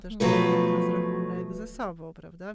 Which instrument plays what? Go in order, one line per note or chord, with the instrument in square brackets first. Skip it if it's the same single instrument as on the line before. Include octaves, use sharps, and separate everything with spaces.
[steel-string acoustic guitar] B2 F3 F#3 A3 B4